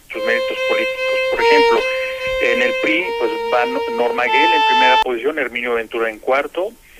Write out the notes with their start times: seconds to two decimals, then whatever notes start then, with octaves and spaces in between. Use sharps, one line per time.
0.14 C5
0.56 C5
0.97 C5
1.38 A#4
1.80 C5
2.20 C5
3.03 A#4
4.26 A4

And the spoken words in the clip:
Sus méritos políticos. Por ejemplo, en el PRI, pues va No- Norma Guel en primera posición, Herminio Ventura en cuarto,